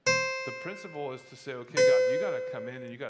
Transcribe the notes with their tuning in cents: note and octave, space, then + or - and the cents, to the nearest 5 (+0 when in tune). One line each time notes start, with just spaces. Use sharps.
C5 +5
C5 -45